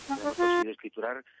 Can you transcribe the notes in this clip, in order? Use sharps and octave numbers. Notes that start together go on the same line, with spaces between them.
C#4
D4
F4